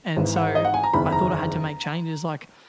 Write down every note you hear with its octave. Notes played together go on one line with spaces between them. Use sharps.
G#1 G#2 E3
F#5
D#5
F#5
G#5
A#5
F#1 E2 D#3 B5
A#5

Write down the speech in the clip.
And so I thought I had to make changes. Like